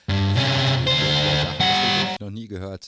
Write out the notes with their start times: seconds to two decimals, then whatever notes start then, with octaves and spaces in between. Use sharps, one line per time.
0.09 G2
0.36 C3 C#4
0.87 D2 C5
1.61 G3 F#5